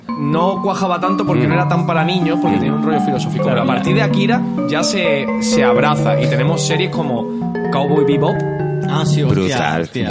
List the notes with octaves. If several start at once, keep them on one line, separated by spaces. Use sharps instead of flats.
A#3 C6
F#3
C6
F#3
D6
F#3
D4 C#6
D3
F3 B5
F3
E3 G5
D4
A3 G5
D4
G3 F#5
D#3
G3 C5
C4
D3 B4
A#3
F#3
D4 C#5
A3 D5
A3 C#5
A3 B4
A3 B4
D3 C#5
D3
C#5
D3
B4
F#3
F3 G#4
A#3
A#3
F3
G#4
F3 A4
F3
G#4
D3
G4
D3
D3 F#4
F#3
D3